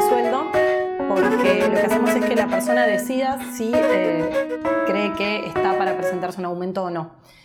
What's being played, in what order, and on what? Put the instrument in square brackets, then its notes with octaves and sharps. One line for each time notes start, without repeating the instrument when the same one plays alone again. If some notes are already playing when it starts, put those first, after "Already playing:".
Already playing: [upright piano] F#4 G#4
[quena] A4
E5
[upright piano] F#4 [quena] D#5
[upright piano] C#4
[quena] F#4
[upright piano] B3 [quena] G#4
[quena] A4
B4
[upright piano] G#3 [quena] C#5
[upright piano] A3 [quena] C#5
[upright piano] A3 [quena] D#5
[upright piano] B3 [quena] E5
[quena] E5
D#5
D#5
E5
D#5
[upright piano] D#4 [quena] D#5
[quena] C#5
B4
A4
B4
C#5
B4
[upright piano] E4 [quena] C#5
[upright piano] F#4 [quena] D#5
[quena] D#5
D#5
C#5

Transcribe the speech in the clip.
sueldo, porque lo que hacemos es que la persona decida si eh, cree que está para presentarse un aumento o no.